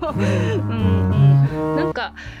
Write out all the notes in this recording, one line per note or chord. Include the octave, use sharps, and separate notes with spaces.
G#2
F#2
C#3
D#3